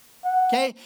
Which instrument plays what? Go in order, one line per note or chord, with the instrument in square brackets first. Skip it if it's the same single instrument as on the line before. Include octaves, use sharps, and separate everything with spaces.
[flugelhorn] F#5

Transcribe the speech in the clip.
Okay?